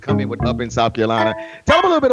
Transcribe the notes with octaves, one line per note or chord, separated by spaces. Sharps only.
G#2 C#3
D2 A#2
E4 A5
A#5 C6 C#6 E6 G6 G#6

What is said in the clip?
come in with up in South Carolina. Tell them a little bit